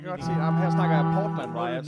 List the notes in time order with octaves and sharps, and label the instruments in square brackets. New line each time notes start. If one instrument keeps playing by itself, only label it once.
[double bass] E3 G3